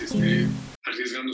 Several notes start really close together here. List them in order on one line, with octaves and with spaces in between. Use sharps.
C4 G#3 E3 C3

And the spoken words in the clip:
este, arriesgando